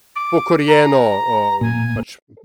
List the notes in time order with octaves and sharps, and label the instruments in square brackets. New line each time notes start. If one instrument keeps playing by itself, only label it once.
[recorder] D6
A#5
[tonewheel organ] A#2 [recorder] G#5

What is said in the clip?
pokorjeno, uh, pač